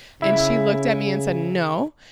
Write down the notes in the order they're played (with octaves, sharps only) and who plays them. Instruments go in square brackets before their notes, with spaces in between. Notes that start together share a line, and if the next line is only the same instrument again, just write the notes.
[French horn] C#3 [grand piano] E4